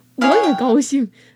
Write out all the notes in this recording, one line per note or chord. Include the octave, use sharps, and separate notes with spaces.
E4 G#4 C#5 F5
F#5
G5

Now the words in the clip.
：“我也高兴，